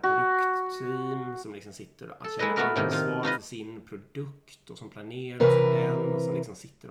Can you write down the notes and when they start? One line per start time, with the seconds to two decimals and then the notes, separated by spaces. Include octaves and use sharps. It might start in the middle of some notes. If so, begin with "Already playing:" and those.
0.03 F#4
2.24 A4
2.39 G#3 A#3 A4 B4 D#5
2.56 A3 B3 F4 F#4 A#4 B4
2.76 A2 C3 D#3 A#3
2.91 D#3 F4
3.23 D#4 F4 B4 D#5
5.40 C3 E3 A#4 B4